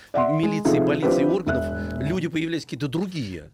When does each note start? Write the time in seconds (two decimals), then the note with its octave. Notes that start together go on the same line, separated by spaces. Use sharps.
0.14 D5 E5 F#5 C6
0.43 G#3
0.65 C3 F3 D#4 G#4 A4 E5
1.02 F3 C4 D4 E4 G4 B4
1.46 E1 E5 F#6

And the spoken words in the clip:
милиции, полиции органов люди появлялись какие-то другие.